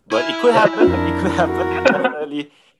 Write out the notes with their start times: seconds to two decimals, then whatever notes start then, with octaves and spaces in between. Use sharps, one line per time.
0.12 E4 E5 G#5 F6
0.87 F2 D4 A#4
1.45 F#4 A#4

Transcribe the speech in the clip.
But it could happen. it could happen, definitely.